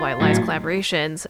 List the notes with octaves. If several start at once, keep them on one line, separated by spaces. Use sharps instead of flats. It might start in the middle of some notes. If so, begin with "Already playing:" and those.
Already playing: F4
A2 F#3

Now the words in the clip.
White Lies collaborations.